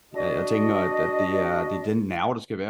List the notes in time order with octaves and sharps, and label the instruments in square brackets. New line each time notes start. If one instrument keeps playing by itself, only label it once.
[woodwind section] D4 F#4 D#5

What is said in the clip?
jeg, jeg tænker, at, at det, er, det er den nerve, der skal være.